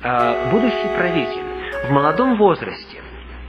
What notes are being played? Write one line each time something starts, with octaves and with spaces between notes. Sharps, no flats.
F#4 G#4 E5
C#5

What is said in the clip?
будущий правитель в молодом возрасте,